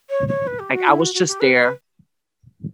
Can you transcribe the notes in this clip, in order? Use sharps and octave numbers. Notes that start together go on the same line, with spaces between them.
C#5
C#5
B4
G4
F#4
E4
F#4
F#4
G4
B4
B4